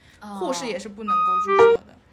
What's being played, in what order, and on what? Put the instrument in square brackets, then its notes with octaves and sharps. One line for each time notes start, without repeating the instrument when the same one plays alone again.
[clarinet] D#6
G4
[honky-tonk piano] A#4